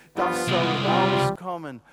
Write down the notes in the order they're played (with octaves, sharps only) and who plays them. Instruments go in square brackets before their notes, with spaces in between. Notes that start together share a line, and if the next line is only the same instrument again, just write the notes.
[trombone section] G2 F3 B3 [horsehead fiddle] F4
[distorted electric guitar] C2 G#3 [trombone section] B3
[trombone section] G3 [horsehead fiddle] C4 F4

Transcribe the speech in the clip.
Das soll rauskommen.